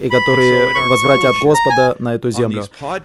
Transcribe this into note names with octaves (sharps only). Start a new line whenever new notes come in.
B5
C#6
A#5
G#5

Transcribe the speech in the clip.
и которые возвратят Господа на эту землю.